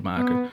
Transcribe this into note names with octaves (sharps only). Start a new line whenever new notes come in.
B3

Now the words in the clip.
maken.